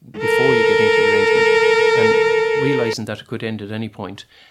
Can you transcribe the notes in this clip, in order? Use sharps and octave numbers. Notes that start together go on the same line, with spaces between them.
A4 A#4